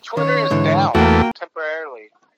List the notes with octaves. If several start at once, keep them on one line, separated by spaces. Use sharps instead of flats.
D#3 C#4 C#5
G#2 D3 E3
E2 A3 A#3 F#4 G5